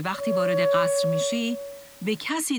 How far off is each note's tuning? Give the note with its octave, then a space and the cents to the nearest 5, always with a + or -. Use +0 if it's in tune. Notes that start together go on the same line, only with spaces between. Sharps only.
C#5 +20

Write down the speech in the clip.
وقتی وارد قصر میشی به کسی